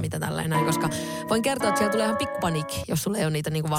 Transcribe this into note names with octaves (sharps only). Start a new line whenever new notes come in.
E3 A#3 D4 E4 B5
D#5
C#4 E4 C#5 D5